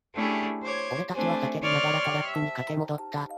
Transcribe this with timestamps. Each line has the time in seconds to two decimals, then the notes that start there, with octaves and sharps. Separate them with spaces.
0.13 A3 C#4 D4 E4 G4 G#4
0.62 C5 C#5 D6 G#6
1.13 A3 C4 D4 C5 G#5
1.61 C#5 D5 C6 F6 F#6
2.26 E5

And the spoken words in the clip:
俺たちは叫びながらトラックに駆け戻った。